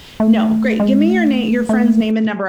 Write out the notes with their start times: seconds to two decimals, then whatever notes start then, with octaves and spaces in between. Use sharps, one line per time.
0.20 A3
0.80 G#3
1.09 A3
1.69 A3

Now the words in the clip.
No. Great. Give me your name, your friend's name and number.